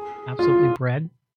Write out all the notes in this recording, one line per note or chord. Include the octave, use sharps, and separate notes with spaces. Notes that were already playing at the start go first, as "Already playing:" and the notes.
Already playing: G#4
F4